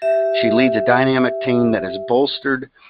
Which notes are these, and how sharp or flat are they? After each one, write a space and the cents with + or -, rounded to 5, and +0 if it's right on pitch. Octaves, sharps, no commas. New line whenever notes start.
G4 -10 E5 +0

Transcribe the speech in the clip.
She leads a dynamic team that has bolstered